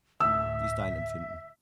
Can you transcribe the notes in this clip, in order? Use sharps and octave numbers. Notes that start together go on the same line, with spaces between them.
D2 A2 E5 E6